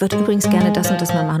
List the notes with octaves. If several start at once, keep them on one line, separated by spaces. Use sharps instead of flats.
G#3
G#3
G#3
F3
F3